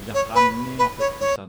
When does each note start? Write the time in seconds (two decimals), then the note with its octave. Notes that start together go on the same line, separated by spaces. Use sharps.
0.14 C#5
0.35 B4
0.78 B4
1.00 C#5
1.20 C#5